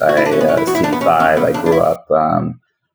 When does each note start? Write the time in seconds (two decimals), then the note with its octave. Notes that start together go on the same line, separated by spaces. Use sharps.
0.09 F#4
0.17 E4
0.25 D4
0.31 E3 C#4
0.41 B3
0.48 E3 C#4
0.57 E4
0.67 E2 F#4
0.75 E4
0.83 E2 D4
0.93 B3
1.01 B2 C#4
1.20 E2 C#4
1.37 C#3 B3
1.54 E2 D4
1.66 D4
1.72 E4